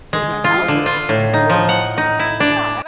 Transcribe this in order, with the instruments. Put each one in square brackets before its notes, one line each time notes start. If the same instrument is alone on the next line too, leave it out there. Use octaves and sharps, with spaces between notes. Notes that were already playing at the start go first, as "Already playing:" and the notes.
[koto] G#3
F4
D3
F4
A2
D#4
F3
F#5
D#4
E4
D4